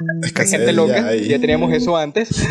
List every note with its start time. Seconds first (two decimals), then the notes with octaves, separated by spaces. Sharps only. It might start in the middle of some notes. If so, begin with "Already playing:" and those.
Already playing: E3
0.35 G3
0.65 G#3
0.95 A#3
1.25 B3